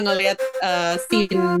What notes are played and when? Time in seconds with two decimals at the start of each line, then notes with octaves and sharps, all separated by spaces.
0.08 C#5
0.24 C5
0.38 C5
0.54 C5
0.69 C#5
0.90 C5
1.10 F4
1.31 F4